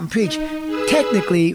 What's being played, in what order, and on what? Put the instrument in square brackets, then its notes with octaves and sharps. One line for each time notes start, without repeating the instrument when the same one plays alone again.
[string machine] D#4
G#4 B4 E6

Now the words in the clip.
and preach technically